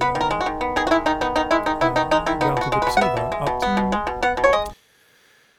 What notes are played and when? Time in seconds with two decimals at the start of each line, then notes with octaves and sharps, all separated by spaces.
0.01 B3 B4
0.15 D#3
0.21 A#4
0.31 G#3
0.41 F#4
0.46 D#3
0.61 B3
0.76 D#3 G#4
0.87 F#4
0.91 G#3 E4
1.06 D#3 D#4
1.21 B3 D#4
1.36 D#3 D#4
1.51 G#3 E4
1.66 D#3 D#4
1.81 B3 E4
1.96 D#3 D#4
2.11 G#3 D#4
2.26 D#3 E4
2.41 B3 D#4
2.57 B2 F#4
2.72 G#3
2.82 B4
2.87 B2
2.97 F#5
3.01 B3 E5
3.17 B2
3.32 G#3
3.47 B2
3.62 B3
3.77 B2
3.92 G#3
4.07 B2
4.23 B3 F#5
4.37 B2
4.44 C#5
4.53 G#3 D#5